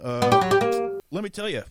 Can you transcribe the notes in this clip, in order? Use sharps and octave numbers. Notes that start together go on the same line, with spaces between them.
B3
G4
F#3
G4
A#3